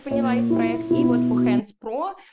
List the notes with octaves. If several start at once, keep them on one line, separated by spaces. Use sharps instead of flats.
A#2 C#5
E4
B2 E4